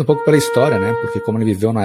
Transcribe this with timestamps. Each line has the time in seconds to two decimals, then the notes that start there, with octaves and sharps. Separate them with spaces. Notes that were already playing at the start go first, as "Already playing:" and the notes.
0.10 A#4